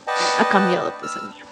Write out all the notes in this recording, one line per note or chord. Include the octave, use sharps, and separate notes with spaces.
B4 D5 D#5 F#5 G5 A5
E6 F6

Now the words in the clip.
ha cambiado, pues, amigo.